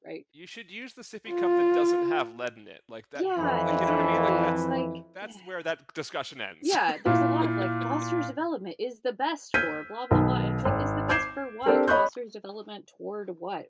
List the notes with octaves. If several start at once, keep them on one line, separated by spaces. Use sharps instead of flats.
F4
F2 E3
A#2 E4 F4
E6 F6 G6 G#6 B6 D#7
B1 B2 D#3
G#1
D6 G6 G#6 C7 E7
C4 D4 G4 A4 A#4
C#5 D#5 B5 C#6 F#6 G6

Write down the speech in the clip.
right? You should use the sippy cup that doesn't have lead in it, like that. Yeah, like exactly. you know what I mean. Like that's like that's where that discussion ends. yeah. There's a lot of like Foster's development is the best for blah blah blah, and it's like is the best for what? Foster's development toward what?